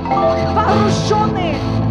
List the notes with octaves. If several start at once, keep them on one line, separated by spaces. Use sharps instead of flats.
A#5
G5
D6
E5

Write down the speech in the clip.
Вооруженные.